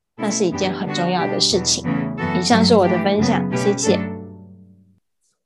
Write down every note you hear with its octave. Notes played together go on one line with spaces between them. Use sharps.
B2 A3 C#4 E4 A4
F#2 E3 B3 D4 G4
D3 G3 B3 D4 F#4
B2 G3 D4 G4
E2 B2 F#3
E2 C#3 E3 A3 C#4
F#2 E3 B3 F#4 A4
G2 F#3 A3
E3 A3 D4 G4
F#2 C#3 F#3 B3
B2 A3 C#4 G4 B4
G2 F#3 A3 D4 A4